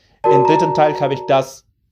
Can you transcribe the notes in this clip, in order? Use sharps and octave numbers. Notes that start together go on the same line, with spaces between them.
F#4 A#4 D5 A5
A#5